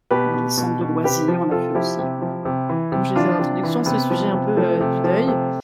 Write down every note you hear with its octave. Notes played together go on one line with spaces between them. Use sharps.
B2 G4 B4
B2
B2
B2
C3 G4 B4
F3
C3 F4 A4
F3 E4 G4
C3
F3
C3
E3
C3
E3 D4 F4
C3
E3
C3 B3
F3
C3
F3 A3
C3
F3
C3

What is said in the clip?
dans les centres de loisirs, on a fait aussi. Voilà. Comme je le disais en introduction, ce sujet un peu du deuil,